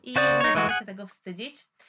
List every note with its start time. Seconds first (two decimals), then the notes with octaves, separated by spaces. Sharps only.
0.16 C#3 F#4 C5 D5 D#6
0.40 D#4 C#5
0.55 E3 G#3 F#4
0.69 G#4 F#5